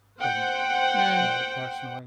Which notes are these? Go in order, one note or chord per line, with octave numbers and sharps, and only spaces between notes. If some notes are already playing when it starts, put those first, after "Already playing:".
C5 F#5 G5